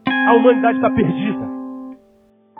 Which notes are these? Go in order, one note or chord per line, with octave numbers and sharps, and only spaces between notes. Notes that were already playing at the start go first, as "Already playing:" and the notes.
C4 G#5